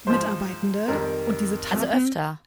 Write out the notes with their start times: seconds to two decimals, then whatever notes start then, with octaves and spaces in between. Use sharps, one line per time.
0.07 G#2 F3 C5
0.88 F2 D#3 G3 A#4
1.71 C3 F3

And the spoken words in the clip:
Mitarbeitende. Und diese Taten. Also öfter?